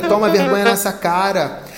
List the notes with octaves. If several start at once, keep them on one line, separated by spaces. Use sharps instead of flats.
F4
E4
E4
C#4
C4
A#3